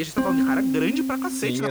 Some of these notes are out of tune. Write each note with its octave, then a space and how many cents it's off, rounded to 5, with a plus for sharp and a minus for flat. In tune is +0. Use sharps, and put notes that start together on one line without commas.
C4 +15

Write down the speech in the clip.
a gente tá falando de cara grande pra cacete na